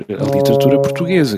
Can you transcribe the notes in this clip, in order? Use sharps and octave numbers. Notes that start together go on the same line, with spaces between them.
C#3